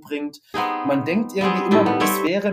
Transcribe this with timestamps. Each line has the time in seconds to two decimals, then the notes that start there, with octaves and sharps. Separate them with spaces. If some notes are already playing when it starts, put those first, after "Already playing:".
0.54 B3 C4 D#4 G#4
1.41 G3 B3 C4 G#4
1.71 A2 D#3 G3 A4
1.86 B3
2.00 G3 C4 C#5 E5